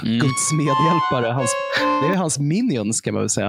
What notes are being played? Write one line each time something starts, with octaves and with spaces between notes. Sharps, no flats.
C#6
A5 C6
F#5
C5 C#5
D4 C5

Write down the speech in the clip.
Mm. Guds medhjälpare. Hans, det är hans minions, kan man väl säga.